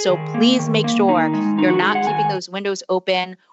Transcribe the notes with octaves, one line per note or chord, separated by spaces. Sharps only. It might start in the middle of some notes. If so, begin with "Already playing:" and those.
Already playing: G#4
D#3
A#3
D#3
A#3
D#3 D#4
G#3
D#3 D#4
F#4
G#3 G#4
F#5
D#3 G#5